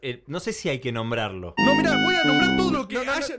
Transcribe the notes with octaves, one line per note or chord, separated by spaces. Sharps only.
G#1 A#5
F#5
D3
C2